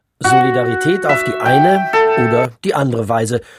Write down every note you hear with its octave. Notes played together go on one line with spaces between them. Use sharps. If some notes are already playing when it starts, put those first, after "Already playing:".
F#4
E5
G5
A4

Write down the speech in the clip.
Solidarität auf die eine oder die andere Weise